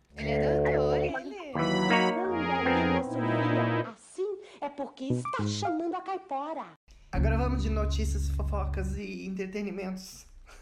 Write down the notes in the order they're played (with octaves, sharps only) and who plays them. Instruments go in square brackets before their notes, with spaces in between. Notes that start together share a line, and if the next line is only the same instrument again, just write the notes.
[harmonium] D2
[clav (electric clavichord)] D#2 E3 [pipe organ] F#3 B5
[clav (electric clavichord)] A#3 D#4 C#5
[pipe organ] F2 G#4 A#4
[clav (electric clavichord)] B3 C4
[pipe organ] A#2 D#4 E4
[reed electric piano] B2
D6
G#2
F5
[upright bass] F#1 C#2